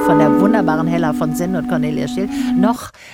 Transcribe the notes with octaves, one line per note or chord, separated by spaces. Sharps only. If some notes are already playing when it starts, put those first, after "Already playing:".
Already playing: D4 G#4 B4
A3
B3
C#4
B3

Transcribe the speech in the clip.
von der wunderbaren Hella von Sinn und Cornelia Schill, noch